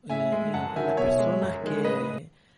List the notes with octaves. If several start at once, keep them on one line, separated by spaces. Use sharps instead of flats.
A2 E5 G#5
G#3
F#2 F#5 A5
D#3 F#3 E5 G#5
B2 C#5 E5
G#3
F#2
D#3 G#3
A2 B4 D#5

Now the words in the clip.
eh, en, las personas que,